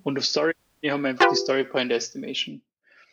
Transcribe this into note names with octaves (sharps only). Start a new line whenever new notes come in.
F4 G4 B4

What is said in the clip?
Und auf Story wir haben einfach die Story Point Estimation.